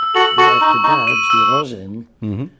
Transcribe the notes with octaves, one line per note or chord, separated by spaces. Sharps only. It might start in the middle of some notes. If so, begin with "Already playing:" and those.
Already playing: E6
F#4 A4 F#7
F#4 A4 C#6
D#4 C#6
D#4 C#6
D#7
E6